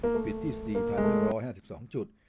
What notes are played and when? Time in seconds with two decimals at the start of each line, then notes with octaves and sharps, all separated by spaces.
0.03 A#3
0.14 A3
0.75 A#3
0.98 G#3
1.04 A3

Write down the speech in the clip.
ปิดที่ 4,552 จุด